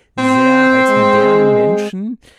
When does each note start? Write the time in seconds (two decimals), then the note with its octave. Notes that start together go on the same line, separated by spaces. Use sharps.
0.18 C4
0.90 G#3